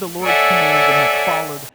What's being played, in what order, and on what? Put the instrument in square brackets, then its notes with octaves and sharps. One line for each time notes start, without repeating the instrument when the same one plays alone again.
[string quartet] A4 C#5 D5 E5 F#5 G#5